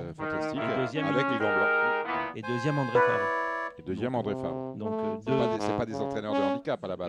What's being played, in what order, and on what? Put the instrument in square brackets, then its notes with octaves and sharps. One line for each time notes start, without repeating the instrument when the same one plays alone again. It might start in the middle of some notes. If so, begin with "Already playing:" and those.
[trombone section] D#3
G#1 A#2 D#3 A#3 E4 F4
C#4
G#3 D#4 G4 A#4
A#2 E3 B3
[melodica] C5 G#5
[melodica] E4 C#5 D5 [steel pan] B4
[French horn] C3
A3
A3
G#2
C#3
C#4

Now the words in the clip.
euh, fantastique. Et deuxième, avec il- les gants blancs. Mm. Voilà. Et deuxième, André Fabre. Et deuxième, Donc, André Fabre. Donc, euh, C'est deux. pas, des- c'est pas des entraîneurs de handicap à la base.